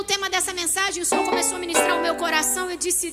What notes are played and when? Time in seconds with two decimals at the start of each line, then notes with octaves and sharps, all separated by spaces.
1.12 C4 D#4 G4 A4
1.32 C#4 A#4
1.74 D3 E3 B3 D#4 G4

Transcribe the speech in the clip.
o tema dessa mensagem, o Senhor começou a ministrar o meu coração, eu disse: